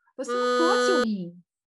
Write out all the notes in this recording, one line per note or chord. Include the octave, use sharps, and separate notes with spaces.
B3